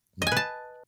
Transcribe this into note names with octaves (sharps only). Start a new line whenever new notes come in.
B4 D#5 G#5 A5